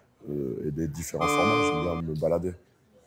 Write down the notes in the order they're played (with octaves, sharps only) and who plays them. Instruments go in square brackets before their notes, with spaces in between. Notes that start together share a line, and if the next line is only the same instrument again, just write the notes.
[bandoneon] D3 C6 D#6 [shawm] D6